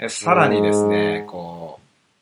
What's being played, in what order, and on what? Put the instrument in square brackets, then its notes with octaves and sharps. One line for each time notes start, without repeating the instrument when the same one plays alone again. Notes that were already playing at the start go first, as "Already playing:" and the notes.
[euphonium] G#2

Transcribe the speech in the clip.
さらにですね、こ